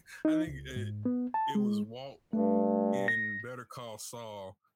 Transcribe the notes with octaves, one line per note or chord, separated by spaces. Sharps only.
D#4
C#2
G#2
B3
A5
G#3
G2 A3
A#6